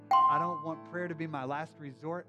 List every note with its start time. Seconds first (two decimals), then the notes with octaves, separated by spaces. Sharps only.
0.11 G5 C6